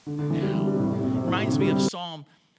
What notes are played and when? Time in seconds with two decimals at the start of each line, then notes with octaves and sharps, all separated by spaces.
0.06 D3
0.19 D3
0.31 E3
0.43 G3
0.55 E3
0.67 G3
0.74 C3
0.79 A2
0.92 C3
1.03 C3
1.15 C3
1.27 A2
1.40 C3
1.52 D3
1.61 G3
1.70 C3